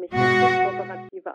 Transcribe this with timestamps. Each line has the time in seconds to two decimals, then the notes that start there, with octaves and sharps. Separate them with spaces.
0.14 B2 G#3 B3 F#4